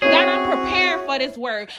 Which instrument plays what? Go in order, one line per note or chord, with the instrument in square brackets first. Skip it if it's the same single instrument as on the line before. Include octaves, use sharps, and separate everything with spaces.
[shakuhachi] C4 [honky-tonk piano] C#4 E4 [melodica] F#4 [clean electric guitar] G#4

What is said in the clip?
God, I'm preparing for this word.